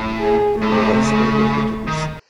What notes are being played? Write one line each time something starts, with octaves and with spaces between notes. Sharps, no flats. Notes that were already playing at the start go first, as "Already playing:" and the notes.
Already playing: A2
G#4
A2 A3
C3
A2
C3
C#3
D#3